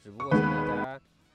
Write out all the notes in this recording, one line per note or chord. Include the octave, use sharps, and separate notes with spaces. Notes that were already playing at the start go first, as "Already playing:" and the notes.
C#6
D#2 D#3 G#3 B3 B4 B5